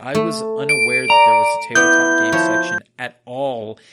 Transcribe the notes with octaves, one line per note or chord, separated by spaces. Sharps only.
A3
D7
D5 A#5
B3 E4 B4 D5 G6
F3 C5 C#5